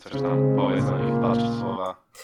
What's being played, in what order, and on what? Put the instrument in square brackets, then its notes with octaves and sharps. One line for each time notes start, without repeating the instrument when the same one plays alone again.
[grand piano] C#3 [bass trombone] C4
[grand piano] G#3
C#3
[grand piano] A#2 [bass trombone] A#3
[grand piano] A#2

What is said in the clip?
coś tam powiedz o nich, dwa, trzy słowa.